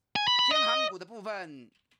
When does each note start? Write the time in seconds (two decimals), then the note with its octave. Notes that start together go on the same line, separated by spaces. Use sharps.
0.16 G#5
0.28 B5
0.39 B5
0.51 D#5